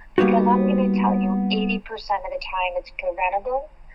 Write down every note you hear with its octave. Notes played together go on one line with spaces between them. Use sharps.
G3 A#3 B3 D#4 F#4